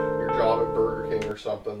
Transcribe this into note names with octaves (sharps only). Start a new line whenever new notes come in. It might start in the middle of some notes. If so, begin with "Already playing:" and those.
Already playing: D#3 A3 D4 A4 A#4 C5
A4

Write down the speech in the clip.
your job at Burger King or something.